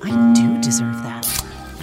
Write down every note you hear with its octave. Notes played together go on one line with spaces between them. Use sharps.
A#2